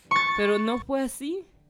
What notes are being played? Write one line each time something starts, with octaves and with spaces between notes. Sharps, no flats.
C#6 A6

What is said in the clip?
Pero no fue así